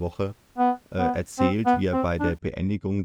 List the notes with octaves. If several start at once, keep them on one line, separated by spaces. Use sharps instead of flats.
B3
B3
C4
B3
C4
D4